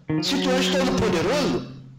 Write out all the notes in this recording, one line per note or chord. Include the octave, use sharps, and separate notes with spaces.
D#3
F3
F#3
F3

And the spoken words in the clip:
se tu és todo-poderoso,